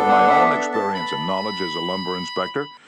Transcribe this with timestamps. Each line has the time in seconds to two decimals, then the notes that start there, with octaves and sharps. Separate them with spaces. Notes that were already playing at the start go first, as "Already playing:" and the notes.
Already playing: B3 D4 A4
0.08 F#5
0.30 E5
0.73 A5
0.94 B5